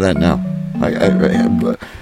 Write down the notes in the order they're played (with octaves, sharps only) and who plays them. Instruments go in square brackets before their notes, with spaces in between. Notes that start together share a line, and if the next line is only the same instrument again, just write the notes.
[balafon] F#3
D#3
A#3
F#3
A#3